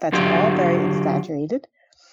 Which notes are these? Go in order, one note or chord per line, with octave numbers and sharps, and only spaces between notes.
D3 F#3 F4 G4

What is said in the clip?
That's all very exaggerated.